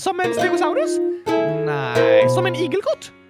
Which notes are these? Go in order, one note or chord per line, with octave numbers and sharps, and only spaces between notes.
A#3
D#4 F4 D#5
E4 G#4 A4
E4 A#4 C5
B2